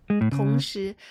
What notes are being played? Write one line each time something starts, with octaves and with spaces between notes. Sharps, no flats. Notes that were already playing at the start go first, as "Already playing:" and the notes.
G#3
A2
C#3